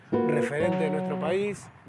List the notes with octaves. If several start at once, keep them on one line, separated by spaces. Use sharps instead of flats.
A#3 F4 F#4 B4
F#3 C#5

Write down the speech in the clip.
referente de nuestro país,